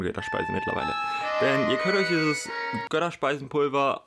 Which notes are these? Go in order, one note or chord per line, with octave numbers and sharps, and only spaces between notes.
A5
G#5 E6
D4 D#5 C6
B4 C#7
C#4 A#4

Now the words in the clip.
Götterspeise mittlerweile. Denn ihr könnt euch dieses Götterspeisenpulver